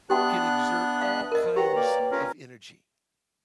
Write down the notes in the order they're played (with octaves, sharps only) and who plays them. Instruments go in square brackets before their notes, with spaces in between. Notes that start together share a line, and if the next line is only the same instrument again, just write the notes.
[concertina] B3 D4 F#6 [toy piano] G4 G5 C6 [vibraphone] E5 D#6
[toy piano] F5
[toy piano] A#4 D#5 [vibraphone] E6
[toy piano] G4 [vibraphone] B4 C#5 G5 [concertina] F#5 A#5
[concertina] A#3 D5
C#4 F4 A#4